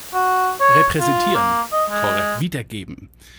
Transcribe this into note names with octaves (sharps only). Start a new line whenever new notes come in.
F#4
C#5
F4
A#3
D#5
G#3